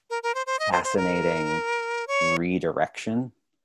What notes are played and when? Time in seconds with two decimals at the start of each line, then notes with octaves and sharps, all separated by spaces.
0.10 A#4
0.23 A#4
0.34 C5
0.46 C5
0.59 D#5
0.72 C5
0.84 C5
0.97 A#4
2.07 C#5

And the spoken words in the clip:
fascinating redirection